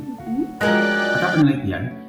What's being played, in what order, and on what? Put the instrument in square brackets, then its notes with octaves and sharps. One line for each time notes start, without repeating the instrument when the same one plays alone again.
[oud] F3 F#3 A#4 [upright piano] G#3 [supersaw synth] D5 G5 [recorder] F#6